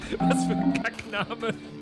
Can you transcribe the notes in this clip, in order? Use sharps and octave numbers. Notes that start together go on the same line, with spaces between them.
F3 C4 G5
G3 C#4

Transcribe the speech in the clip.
was für ein Kackname.